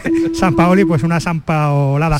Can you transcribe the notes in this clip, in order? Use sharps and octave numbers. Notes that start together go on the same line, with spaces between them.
E4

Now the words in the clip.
San Paoli, pues una sampaolada.